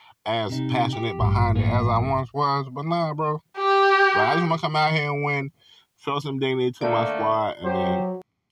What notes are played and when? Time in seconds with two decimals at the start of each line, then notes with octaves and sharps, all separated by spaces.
0.50 C3 D#4
0.93 G4
1.19 A1 G2
1.56 A2 F3 A#3
3.58 G4
6.81 D3 A3 A#3 D5
7.64 F#3 G4 C5